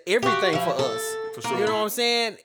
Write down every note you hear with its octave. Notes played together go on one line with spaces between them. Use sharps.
F#4 G4
F3 E4
A4
A#3
E4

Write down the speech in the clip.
Everything for us. For sure. You know what I'm saying?